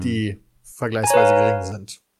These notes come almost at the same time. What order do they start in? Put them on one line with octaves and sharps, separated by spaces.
G#5 A#5 C#5 B4 F5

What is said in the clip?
die vergleichsweise gering sind.